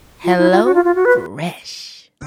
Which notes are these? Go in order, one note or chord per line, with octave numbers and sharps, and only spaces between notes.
F4
E4
F4
F#4
F4
F4
F#4
B4